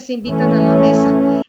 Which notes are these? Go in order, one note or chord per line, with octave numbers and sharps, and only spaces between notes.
E3 A3 C#4